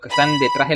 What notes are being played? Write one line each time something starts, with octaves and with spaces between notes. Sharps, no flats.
B5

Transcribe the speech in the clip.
que están detrás de